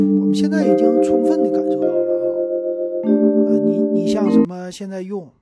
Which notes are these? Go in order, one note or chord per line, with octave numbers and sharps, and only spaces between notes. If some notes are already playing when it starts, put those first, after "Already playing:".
Already playing: G3 D4 A4
D#4 G4 C5 F5
F4 C5 D#5
A3 D4 G4 D5
A3 C4 D#4 A#4